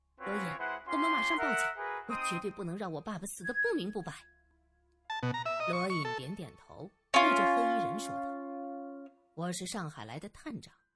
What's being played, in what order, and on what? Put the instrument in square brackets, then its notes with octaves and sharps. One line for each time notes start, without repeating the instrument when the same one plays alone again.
[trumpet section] C4 C#4 F4 F#4 B4 C#5
G#3 E4 B4 C5 F#5
C#4 F4 G4 C6
A#4 E5 F#5
F#4 G#4 A#4 B4
C4 D#4 G5 C6 D#6
[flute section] G#6
[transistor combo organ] A5
B2
A#5
E5
D#5
C#6
C#6
A4
[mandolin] C#4 F4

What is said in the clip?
罗隐。”我们马上报警！我绝对不能让我爸爸死的不明不白。罗隐点点头，对着黑衣人说道：“我是上海来的探长，